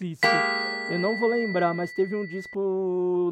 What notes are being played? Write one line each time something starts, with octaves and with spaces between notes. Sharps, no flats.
G#3 A#3 G4 B6